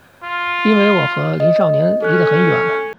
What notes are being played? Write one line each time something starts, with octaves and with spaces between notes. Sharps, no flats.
F4
D#5
C#4 A4 F#6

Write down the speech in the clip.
因为我和林少年离得很远，